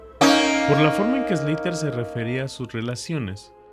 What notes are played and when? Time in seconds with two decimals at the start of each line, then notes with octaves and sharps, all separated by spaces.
0.21 A#3 C#4 D#4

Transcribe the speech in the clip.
Por la forma en que Slater se refería a sus relaciones,